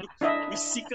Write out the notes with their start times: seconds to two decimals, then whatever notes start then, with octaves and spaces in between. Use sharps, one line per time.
0.21 D4 E4 D#5 E5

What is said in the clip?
Os cinco